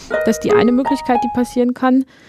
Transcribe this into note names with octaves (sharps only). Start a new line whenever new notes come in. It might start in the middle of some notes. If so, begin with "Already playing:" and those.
A#4 B4 D#5
G#4
D#5 A#5
G#5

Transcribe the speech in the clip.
Das ist die eine Möglichkeit, die passieren kann.